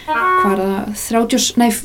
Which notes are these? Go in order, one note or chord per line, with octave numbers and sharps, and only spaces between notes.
D#4
A#3
F#4